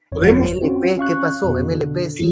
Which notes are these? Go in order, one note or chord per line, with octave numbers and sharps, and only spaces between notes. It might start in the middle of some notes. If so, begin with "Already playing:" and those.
G1 F2 C#5
C4 C#4 F4 F#4
C#4 F5 C#6 F#6
F2 B2
D3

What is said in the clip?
MLP, ¿qué pasó? MLP, sí.